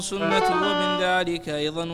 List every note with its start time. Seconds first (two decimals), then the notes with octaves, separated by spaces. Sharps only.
0.20 E3
0.30 A4
0.41 F#4
0.51 D#4
0.62 D4